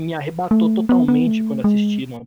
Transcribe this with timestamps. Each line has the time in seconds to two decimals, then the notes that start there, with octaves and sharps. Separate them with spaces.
0.51 A3
0.89 B3
1.08 B3
1.27 A3
1.64 G#3